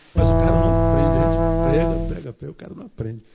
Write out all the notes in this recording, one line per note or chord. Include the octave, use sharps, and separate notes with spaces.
E1 G#2 E3